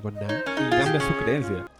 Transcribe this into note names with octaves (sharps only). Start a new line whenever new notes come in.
D#5
D#4 C#5
C5
C#4 A#4
D#4 G#4
F4
G4
C#4
F4